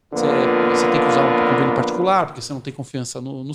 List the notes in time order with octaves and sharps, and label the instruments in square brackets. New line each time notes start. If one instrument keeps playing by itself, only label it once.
[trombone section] F2 D3 A#3 B3 F4 B4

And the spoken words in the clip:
Você, você tem que usar um convênio particular, porque você não tem confiança no, no